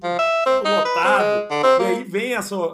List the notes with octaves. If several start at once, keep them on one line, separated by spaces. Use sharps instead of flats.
F3
E5
C4
D#4
B4
C4
G#3
D3
C4
A#3